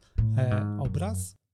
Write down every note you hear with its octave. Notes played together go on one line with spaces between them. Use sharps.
A2
G#2
F#2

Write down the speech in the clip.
e, obraz